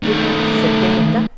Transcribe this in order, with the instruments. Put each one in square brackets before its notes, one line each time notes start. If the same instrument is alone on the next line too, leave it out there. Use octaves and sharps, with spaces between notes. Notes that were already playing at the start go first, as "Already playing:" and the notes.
[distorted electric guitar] D#3 A3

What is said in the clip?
tiene Que 70,